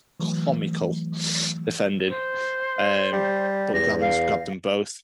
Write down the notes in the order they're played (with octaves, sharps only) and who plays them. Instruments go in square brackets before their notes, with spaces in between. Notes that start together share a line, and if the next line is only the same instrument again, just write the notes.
[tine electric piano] E3 F#3 A3
[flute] C5
[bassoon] G3
[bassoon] E2 [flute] A#6
[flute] F5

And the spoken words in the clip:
comical defending. Um, but Grabban's grabbed them both.